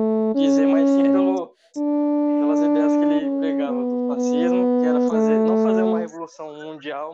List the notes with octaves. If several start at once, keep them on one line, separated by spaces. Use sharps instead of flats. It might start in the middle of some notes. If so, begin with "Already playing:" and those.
Already playing: A3
C#4
D4
C#4
B3
B3
A3